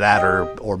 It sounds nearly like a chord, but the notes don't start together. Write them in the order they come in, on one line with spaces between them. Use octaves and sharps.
G5 D#5 G4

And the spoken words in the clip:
that or or